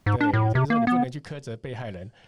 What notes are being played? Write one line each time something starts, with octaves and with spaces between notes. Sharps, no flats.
G#2
D4
A2
C3
A#3
B3